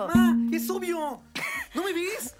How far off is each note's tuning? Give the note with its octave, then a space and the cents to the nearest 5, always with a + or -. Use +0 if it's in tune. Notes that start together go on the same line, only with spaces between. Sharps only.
A#3 +0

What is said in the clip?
Mamá, es obvio. ¿No me ves?